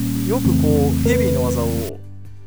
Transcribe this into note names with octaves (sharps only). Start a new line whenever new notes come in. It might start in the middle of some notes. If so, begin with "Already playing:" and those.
Already playing: A#2 G3 A#3 C#4
F2 C#3 E3 A3 C4
A#4
B4